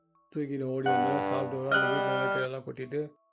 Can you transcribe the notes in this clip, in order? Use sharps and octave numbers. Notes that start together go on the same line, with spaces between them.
G2 F#5
G3 D#5 F6 F#6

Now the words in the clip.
தூக்கிட்டு ஓடி வந்துடும் சாப்பிட்டு வரும். அந்த வீட்டில் எல்லாம் கீழெல்லாம் கொட்டிட்டு